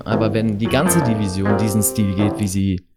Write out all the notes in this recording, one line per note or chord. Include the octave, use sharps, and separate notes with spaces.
G#1 E2
F#3 F#7
F#1 F3 G6
E1 B1
A#2 G#3 C4 G4
A1 D2 A2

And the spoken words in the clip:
Aber wenn die ganze Division diesen Stil geht, wie sie